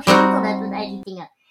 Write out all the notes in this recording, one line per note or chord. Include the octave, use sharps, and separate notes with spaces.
G3 C4 D#4 F#4